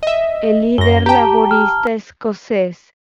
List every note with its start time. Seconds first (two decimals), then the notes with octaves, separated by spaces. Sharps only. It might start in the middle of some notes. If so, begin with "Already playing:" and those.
0.03 D#5 E5
0.78 F#2 A#6 G7
1.06 G4 G5 A5 A#5
1.51 F6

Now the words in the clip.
El líder laborista escocés,